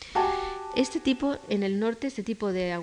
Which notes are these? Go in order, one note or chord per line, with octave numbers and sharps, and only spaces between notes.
F#4 G4 G#5 A5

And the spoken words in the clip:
Este tipo, en el norte, este tipo de,